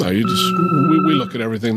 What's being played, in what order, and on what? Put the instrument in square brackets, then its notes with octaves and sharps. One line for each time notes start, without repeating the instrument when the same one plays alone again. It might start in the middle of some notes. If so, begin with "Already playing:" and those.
[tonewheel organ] F#3 E6